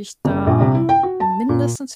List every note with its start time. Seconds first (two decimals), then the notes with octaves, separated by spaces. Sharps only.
0.25 F#1
0.47 A#1
0.61 C3
0.75 E4
0.89 G5
1.03 F#4
1.20 A5
1.49 A#2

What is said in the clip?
ich da mindestens